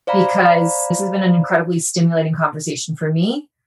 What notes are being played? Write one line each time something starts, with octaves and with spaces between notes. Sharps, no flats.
C5 D5 F5 A#5 B5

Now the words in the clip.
Because this has been an incredibly stimulating conversation for me.